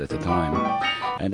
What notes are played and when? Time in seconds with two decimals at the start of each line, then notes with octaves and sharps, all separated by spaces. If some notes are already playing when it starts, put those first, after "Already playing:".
0.11 D#3
0.27 D#5 F#5 B5 D6
0.52 A2 G3 B3 D#5 C#6
0.65 D5 G5
0.81 D#6 G6 A6 A#6 C#7 F7
1.01 B4 F#5 B5 D6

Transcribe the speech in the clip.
at the time. And